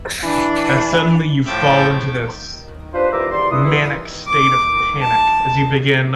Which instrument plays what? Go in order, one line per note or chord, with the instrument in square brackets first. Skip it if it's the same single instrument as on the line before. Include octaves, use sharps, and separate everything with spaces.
[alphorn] E3 [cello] D4
[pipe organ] A2 F3 A3 E5 G5 D6
[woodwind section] D4 F4 G4 B4 C5
C2 G2 F4 E5 A#5 D6
E2 G3 D5 C6
G2 E4 G#4 A4 B4 D#6
E3 E4
[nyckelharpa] D6
A5